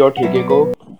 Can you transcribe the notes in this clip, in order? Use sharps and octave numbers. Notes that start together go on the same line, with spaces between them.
F#5
B2 F#3 B3 E5
D5
B4